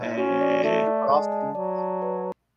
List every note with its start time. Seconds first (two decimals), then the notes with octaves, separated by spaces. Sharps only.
0.18 C#4 F#4
0.41 D5
0.63 A3 A4
0.86 D5
1.09 G#3 A5
1.32 A5
1.55 F#3 D5
1.78 A5
2.02 B4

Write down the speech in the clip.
É... próximo.